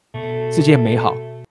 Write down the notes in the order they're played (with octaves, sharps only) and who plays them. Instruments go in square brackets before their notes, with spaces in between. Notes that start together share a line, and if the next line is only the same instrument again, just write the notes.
[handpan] B2 [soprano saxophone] A3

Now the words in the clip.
世界很美好。